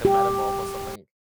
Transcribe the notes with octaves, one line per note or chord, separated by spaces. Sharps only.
G4